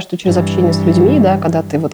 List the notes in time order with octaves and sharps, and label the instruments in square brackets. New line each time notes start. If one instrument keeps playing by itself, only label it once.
[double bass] G2 E3